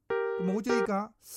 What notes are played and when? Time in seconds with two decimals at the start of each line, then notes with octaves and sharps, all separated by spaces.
0.10 G4 A#4
0.69 G4 A#4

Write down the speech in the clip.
葛末我叫伊讲